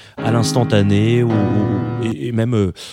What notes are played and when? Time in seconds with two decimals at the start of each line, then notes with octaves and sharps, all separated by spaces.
0.18 C3 D#3 G#3 C#4
1.30 A#2 G3 B3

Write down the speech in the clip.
à l'instantané au- au- au- et, et même euh,